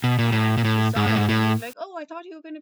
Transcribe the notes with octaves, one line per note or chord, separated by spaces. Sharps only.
B2
A#2
A2
A#2
A2
G#2
A2
G#2
A2